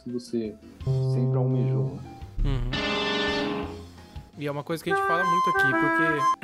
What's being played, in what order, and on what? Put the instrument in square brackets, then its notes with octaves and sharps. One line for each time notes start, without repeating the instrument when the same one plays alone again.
[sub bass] C3
D1
[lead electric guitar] F#2 G#3 [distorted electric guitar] D4 D5
[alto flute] G4
C6
G4
E4
C6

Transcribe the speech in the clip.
que você sempre almejou. Né? Uhum. E é uma coisa que a gente fala muito aqui, porque